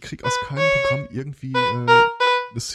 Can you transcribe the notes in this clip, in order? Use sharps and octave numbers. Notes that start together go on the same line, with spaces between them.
B4
C#5
B4
A#4
B4